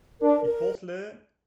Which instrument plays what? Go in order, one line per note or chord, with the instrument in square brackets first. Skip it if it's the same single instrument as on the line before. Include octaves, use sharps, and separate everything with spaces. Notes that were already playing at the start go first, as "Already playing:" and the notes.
[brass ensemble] D4 [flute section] A#4
[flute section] A#4